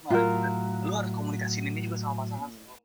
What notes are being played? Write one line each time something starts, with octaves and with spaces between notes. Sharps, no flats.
A2 F#3 F4 A#4